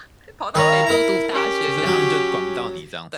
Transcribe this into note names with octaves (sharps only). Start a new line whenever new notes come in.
D#3 B4 C#5 A#5
E4 A#4 A#5
C#4 G4
F#3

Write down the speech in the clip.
跑到北部读大学所以。他们就管不到你这样子。